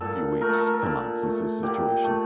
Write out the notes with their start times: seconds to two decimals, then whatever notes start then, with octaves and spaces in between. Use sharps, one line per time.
0.01 A#2 A4
0.41 A3 A#4
0.50 A4
0.58 A#4
0.74 A#4
0.82 A#2 A4
1.22 A3
1.63 A#2 G4
2.04 A3